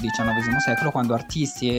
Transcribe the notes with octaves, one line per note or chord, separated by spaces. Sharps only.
A5
C#5
A5
D#4
G5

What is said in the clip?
XIX secolo quando artisti